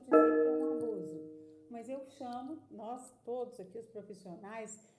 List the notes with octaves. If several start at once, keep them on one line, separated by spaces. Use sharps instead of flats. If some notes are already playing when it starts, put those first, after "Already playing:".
D#4 A#4 D#5